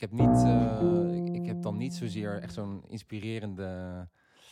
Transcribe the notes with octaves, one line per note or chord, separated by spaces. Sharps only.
B1
F3